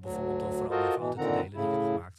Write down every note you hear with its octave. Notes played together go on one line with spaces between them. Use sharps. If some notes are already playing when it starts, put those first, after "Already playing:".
D2 F#3
F4 F#4 A4 A#4 C5 D#5
B2 E3
A#2 D3 D#3 C4 F#5 A#5
A2 C#3 E4